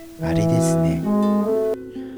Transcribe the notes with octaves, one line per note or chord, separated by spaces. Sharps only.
E3
G#3
A3